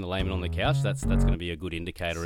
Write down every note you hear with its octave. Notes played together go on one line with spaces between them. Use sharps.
E2
C#3
F#1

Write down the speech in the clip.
the layman on the couch. That's that's going to be a good indicator.